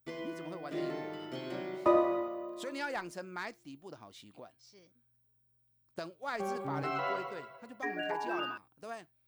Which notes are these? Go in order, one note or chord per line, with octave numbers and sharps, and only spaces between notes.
E3 B4 C6
D#3 F#3 G3 F4
A4
B5
C3 C6 C#6
F#3 G3
F4 D5 D#5 B5 D#6
G3 G4 C#5
C#3
G4 E5 F#5 C6 E6
B4 C#5 E5 F5 B5
D4 G#4 F#5 G#6 A#6 D7
D#5 F#6 G#6 F7
G#4 G#5 A5 B5
F4 B5 G6 E7
D#6 F#6 F7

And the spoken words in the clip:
你怎么会玩得赢我呢？所以你要养成买底部的好习惯。是。等外资法人一归队，他就帮我们抬轿了嘛，对不对？